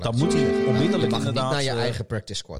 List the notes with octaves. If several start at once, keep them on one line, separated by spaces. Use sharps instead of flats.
A3 B3 G4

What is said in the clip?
Dan moet hij zeggen. onmiddellijk Nou, je mag inderdaad, niet naar je eh, eigen practice squad.